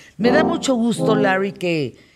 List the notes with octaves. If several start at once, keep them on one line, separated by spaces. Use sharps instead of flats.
F2 D3 G3 A#3
C#3 E3 G#3 C4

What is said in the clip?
Me da mucho gusto, Larry, que,